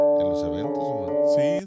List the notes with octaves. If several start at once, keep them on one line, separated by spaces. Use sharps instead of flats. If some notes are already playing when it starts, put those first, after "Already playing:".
Already playing: D3
C#3
D3